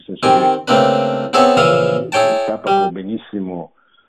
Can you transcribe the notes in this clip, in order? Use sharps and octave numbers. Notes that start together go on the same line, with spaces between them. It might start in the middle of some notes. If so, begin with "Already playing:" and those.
D#3 C4 G4 G#5
C#3 A3 A#3 C4 D4 B4
B3 C4 G#4 A4 C#5 E5
A#1 C#3 E3 E5 F5 D#6
E4 G#4 C#5 G5 A5
G3